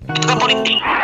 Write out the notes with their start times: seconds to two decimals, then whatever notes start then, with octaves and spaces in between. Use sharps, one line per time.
0.09 D#3 F#4 F#5
0.36 A3 C4